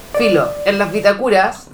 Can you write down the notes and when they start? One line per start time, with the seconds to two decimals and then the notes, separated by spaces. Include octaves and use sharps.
0.15 D5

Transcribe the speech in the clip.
Filo, en las Vitacuras.